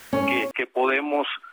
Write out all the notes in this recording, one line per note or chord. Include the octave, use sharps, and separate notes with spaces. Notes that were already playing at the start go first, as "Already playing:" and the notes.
C#4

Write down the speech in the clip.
que, podemos